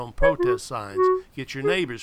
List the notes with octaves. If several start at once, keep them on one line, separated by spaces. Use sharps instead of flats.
C#5
F4
F#4
F#4
G#4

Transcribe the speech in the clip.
on protest signs. Get your neighbors,